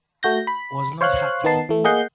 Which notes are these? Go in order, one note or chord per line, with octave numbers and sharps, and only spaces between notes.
A3 F#4 G6 A#6
B5
C5 C#5 F5 C6 F#6
D#3 B3 D#4 A5 C7
E3 A3
A#3 G#4 D#5 F#5 G6 C7